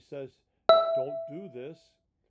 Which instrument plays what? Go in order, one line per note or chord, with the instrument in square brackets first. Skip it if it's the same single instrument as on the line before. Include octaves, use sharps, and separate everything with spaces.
[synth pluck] E5